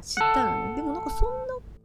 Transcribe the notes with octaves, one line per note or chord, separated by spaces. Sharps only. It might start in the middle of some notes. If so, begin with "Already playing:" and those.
A4 F#5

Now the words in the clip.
知ったらね。でもなんかそんな、